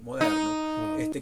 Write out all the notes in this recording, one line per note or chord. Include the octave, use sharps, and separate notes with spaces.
D#4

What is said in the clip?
moderno, Ah. este